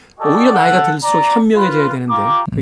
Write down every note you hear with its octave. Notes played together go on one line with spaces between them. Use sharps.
F#4 G4 A4 D5 D#5 G#5
A4 F#5
D5 A#5
F4 B4
F4 G4 A#5 D6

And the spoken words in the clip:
오히려 나이가 들수록 현명해져야 되는데 그